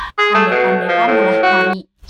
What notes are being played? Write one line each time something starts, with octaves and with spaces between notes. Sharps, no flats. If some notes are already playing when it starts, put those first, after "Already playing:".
G#4
A3
B2
F3
A2
F#4